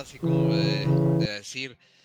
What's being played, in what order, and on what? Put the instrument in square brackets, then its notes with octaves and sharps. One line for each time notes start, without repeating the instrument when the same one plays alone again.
[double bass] C#3 [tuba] E3
[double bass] C#3 [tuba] E3